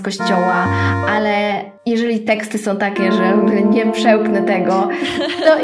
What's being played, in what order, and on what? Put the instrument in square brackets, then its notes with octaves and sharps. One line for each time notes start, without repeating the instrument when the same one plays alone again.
[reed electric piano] F#3 A3 F5 [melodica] F4 A#4
[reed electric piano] G5 C#6 F6
G2 C#4
D5
[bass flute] A3 [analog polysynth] F4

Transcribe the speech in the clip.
kościoła, ale jeżeli teksty są takie, że nie przełknę tego, to